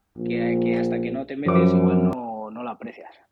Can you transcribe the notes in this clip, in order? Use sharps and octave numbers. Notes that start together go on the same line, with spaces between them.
A#1
F#2 F3 D6